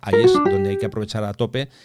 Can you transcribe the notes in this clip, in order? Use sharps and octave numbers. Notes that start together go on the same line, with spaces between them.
A#4
F#4
D4
G4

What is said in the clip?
ahí es donde hay que aprovechar a tope